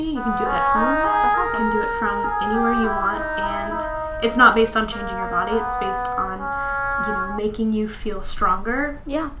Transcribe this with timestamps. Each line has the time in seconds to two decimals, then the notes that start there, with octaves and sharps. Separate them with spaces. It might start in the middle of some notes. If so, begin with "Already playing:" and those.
0.16 B3
0.47 C#4
0.76 D#4
1.05 G#4
1.35 A#4
2.24 G#4
2.54 G4
2.84 E4
3.13 D#4
3.44 E4
3.73 D#4
4.91 A#3
5.21 A#3
5.52 B3
6.41 C#4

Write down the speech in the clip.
You can do it at home. That's You awesome. can do it from anywhere you want, and it's not based on changing your body. It's based on, you know, making you feel stronger Yeah.